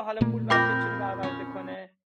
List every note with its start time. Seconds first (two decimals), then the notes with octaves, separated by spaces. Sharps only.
0.21 A#2 A3 A#3
0.50 F2 F4 A#4 G5 B5 D6 G6 A#6
1.23 C#4